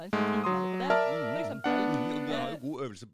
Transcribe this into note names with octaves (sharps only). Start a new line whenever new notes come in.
G#2 G#3 A3
F#3 C6 D#6
A#4 D5 E5 A5 F6
B3 D4 F#5